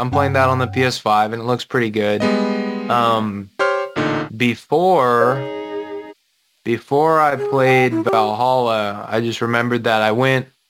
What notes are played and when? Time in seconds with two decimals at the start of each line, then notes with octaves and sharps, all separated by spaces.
0.12 G2 C#4 F#5 G5
2.20 G3 G#3 B3 D#5
3.59 G4 C5 C#5 C6 F6
3.96 A1 A#2 D3 D#4
5.21 D#4 G#4 C#5
7.37 G#4
7.65 G5
7.91 E4
8.05 G4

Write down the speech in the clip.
I'm playing that on the ps5 and it looks pretty good. Um before before i played valhalla i just remembered that i went